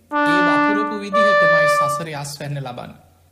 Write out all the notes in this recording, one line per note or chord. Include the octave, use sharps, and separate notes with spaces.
D4
D5